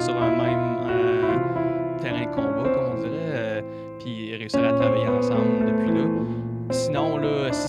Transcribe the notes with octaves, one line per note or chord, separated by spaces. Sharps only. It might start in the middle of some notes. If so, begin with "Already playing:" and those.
Already playing: B2 D#4 F4
E4
F4
F#4
E4
C3 E3 F4
E4
D4
C#4
C4
A2 E3
A#2 C#4
C4
B3
A3
A3
E3
A#2
C4
E4
D#4
D4